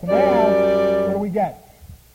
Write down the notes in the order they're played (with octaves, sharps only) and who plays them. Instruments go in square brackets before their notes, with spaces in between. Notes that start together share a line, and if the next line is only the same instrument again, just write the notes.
[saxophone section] F#2 G3 D5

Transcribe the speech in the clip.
So now, what do we get?